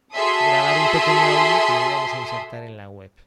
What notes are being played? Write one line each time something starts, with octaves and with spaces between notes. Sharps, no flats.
F#4 G#4 A4 E5 C6 D#6